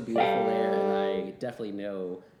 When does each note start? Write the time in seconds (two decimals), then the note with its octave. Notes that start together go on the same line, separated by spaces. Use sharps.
0.16 G3 A4 D5 F5 G5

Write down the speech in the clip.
beautiful there, and I definitely know